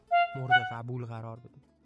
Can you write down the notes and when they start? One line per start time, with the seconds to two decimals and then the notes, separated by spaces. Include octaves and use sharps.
0.11 F5
0.50 F#5